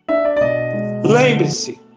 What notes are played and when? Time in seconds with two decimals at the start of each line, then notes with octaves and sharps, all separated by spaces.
0.09 D4 E5
0.25 D5
0.36 D5
0.41 B2 D#5
0.73 G#3
1.05 D3
1.36 F3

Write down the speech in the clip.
lembre-se